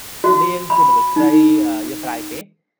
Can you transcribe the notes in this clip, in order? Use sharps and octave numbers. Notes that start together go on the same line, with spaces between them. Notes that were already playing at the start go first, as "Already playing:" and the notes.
F#4
B5
D#4